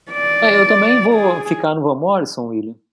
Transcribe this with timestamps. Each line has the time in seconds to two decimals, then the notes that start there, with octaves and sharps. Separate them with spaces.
0.12 D5
1.14 G#4